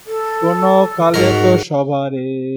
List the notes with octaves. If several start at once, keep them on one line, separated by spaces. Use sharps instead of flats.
A4
G#2 F#4 A#4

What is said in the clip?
কোন কালে তো সবারে